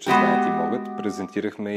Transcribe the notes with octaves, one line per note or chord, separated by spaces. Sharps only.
G#3 B3 F#4 G4